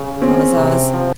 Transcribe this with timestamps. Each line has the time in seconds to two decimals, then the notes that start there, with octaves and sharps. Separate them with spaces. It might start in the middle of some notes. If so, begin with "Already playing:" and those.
Already playing: C#3
0.21 C4 C#4
0.57 C3
0.94 F3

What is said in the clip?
azaz.